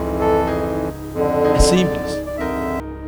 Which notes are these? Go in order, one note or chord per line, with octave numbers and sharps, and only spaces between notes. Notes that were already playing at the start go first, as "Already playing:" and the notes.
Already playing: F2 E3
A4
F2 D3
D5
D5
F2 D3 E5